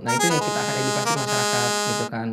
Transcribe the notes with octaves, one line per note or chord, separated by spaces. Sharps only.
A#4
G#4
B3
G#3
A#3
G#3
G#3